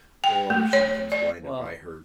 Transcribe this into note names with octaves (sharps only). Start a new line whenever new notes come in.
G5
A3
C#5
D5